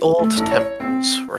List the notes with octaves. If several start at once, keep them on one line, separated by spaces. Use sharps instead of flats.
A3
A1
C#5
C4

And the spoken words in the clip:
old temples were